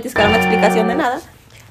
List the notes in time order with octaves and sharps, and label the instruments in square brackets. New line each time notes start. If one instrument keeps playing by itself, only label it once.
[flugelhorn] F#3 [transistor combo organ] A#4 G5 D6 [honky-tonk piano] A6 D7 F7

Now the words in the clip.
tienes que dar una explicación de nada.